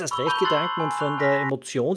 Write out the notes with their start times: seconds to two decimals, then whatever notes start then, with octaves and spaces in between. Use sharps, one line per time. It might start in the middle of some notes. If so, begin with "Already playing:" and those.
0.11 B5 C#6 E6
0.27 A5 B5 C#6 G6 D#7 F7
0.44 C6 C#6 E6 F#6 A6 C7
0.80 G#5
0.99 C#6 F#6 F7
1.18 G#5 F6 A#6 B6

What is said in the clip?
erst recht Gedanken und von der Emotion